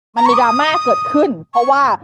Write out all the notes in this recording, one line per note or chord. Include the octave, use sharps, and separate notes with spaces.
A#5
C#6
D#6
C#6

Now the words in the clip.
มันมีดราม่าเกิดขึ้น เพราะว่า